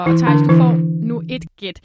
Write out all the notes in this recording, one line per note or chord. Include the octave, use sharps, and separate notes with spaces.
E3 E4
D3 D4
E3 E4